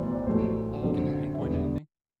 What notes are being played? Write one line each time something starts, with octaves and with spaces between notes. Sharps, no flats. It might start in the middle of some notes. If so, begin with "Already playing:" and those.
Already playing: B1 A2 E3 B3 C5 D5
D5
A1 A2 F#3 A3 C5
F#2 D3 F#3 C4 C5
E5
E1 E2 D3 G3 B3 D5